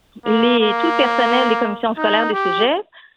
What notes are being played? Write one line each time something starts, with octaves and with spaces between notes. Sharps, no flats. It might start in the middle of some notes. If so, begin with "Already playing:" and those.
A#3
A#3
D#4
G4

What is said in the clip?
les, tout le personnel des commissions scolaires des cégeps